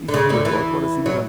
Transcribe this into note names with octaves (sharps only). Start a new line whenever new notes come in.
D3
C#3
D2 D3
E2 E3
F#3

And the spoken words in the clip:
ich früher dort war, da sind mir dann